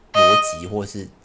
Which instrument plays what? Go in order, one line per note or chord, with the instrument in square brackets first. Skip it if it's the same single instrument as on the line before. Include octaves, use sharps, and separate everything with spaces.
[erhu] D#5